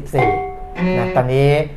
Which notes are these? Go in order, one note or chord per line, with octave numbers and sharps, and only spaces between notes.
G4 F#5
F#3